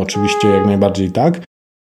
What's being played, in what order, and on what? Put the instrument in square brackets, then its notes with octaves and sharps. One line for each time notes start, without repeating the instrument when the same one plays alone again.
[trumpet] G#4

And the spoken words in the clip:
Oczywiście jak najbardziej tak.